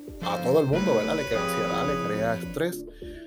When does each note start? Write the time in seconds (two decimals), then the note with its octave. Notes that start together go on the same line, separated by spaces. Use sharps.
0.22 F3 A4 C5 F5
0.73 A3 D#4 B4 C#5
1.35 F3 C4 G#4 G5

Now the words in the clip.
a todo el mundo, ¿verdad? Le crea ansiedad, le crea estrés.